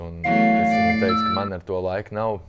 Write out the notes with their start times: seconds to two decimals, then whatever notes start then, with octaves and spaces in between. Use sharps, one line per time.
0.24 E2 F#3 A3 F5
0.68 A2 D5
1.09 E6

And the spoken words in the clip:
Un es viņam teicu, ka man ar to laika nav.